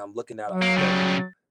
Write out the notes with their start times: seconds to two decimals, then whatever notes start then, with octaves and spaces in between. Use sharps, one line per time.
0.49 F#3
0.62 A#3
0.77 C#3 G3